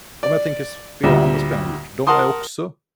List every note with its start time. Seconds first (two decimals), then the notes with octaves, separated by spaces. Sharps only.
0.23 D5
1.03 D2 A#2 G3 E5
2.07 A#4 F#5 A5 C6 D#6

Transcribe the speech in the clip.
om jag tänker spela andra spel han gjort, de är också,